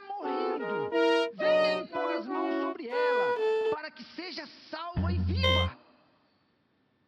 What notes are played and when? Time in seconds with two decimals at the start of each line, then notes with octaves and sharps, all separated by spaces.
0.23 B3 C4 F#4 G#4 A4
0.58 G#3 A#4
0.92 E4 A#4
1.40 B1 C#3 F#3 D4 D#5
1.92 D4 E4 F4 B4
2.29 C#4 E4 F#4
2.93 B4
3.39 A4
4.96 F2 F#3 G3
5.43 C5